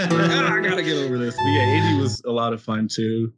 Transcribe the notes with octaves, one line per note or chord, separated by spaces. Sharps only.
E3 F#4
G#2 G#3 F#4 A5